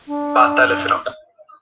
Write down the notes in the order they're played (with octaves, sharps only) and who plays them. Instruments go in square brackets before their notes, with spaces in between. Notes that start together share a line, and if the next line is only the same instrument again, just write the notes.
[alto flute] D4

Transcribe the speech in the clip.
Batalha Final.